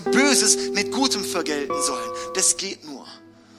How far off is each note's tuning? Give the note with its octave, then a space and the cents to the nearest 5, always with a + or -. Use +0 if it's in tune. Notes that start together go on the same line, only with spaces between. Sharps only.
B3 +0 G4 +0
F4 +0 B4 +35 D6 -45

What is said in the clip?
Böses mit Gutem vergelten sollen. Das geht nur,